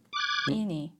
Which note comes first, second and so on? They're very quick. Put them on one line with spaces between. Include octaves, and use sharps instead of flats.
D6 F#6 G#6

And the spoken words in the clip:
mm. iný.